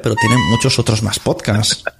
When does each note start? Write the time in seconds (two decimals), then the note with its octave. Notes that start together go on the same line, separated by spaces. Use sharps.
0.17 A#5
0.27 C#6
0.36 B5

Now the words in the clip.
pero tiene muchos otros más podcasts,